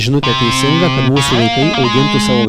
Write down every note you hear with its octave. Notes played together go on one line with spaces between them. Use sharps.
C3
C#3
A#3
G#3
A#3
G#3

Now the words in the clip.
žinutę teisingą, kad mūsų vaikai augintų savo